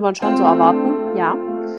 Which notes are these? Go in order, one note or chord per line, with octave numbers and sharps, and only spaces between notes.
C4 F4
A3
D4
A3
F4
F4
A3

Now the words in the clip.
man schon so erwarten. Ja.